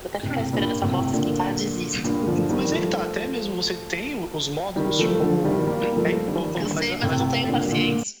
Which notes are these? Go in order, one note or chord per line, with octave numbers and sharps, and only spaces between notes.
A2 C3
G2 A#2
A2 C3
A#2 D3
G2 A#2
D3 F3
D#3 G3
F3 A3
D#3 G3
F3 A3
D3 F3
D#3 G3
G3 A#3
A#3
F3 A3
D#3 G3
A#2 D3
A2 C3
C3
A#2 D3
A#2 D3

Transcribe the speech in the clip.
Pra até ficar esperando essa bosta esquentar, desisto. Mas é que tá, até mesmo você tem os módulos, tipo. Hein? Ou- ou- Eu sei, mas, eu não tenho paciência.